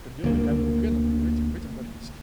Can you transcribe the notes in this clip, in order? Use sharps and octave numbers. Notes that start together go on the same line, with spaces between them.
D2 A#3